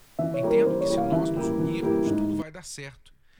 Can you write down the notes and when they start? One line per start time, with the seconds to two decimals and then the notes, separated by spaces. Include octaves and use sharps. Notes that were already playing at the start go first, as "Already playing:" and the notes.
0.19 E3 E5
0.34 C#5
0.43 G3 A#3 E4 G4
0.51 A#4
0.66 E3 C5
0.81 C#5
0.90 G3 A#3 E4 G4
0.98 F5
1.12 E3 E5
1.36 G3 A#3 E4 G4
1.59 E3
1.82 G3 A#3 E4 G4
2.06 G#2